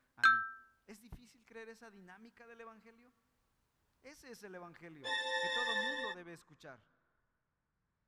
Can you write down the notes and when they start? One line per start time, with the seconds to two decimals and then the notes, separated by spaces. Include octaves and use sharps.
0.24 E6 G6
5.04 C5 A5 A6 A#6